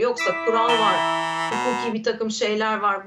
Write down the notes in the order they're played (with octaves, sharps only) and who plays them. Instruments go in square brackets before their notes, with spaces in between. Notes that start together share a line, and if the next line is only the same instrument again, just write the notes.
[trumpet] E4 [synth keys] D6 E6 B6
[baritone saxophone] E3 [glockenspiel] A#5 E7 G7
[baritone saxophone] B2